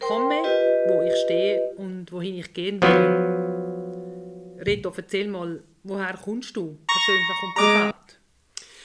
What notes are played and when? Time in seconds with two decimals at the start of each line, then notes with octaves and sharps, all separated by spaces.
0.01 A#4 C5 G5 C6
0.44 F4 G4 B4 D#5
2.82 F3 F#3 B3
6.89 A#5 C#6 A#6
7.56 G#3 A#5 D6